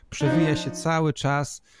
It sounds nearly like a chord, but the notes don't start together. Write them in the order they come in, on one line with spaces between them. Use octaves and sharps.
D4 D#4 F3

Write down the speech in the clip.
przewija się cały czas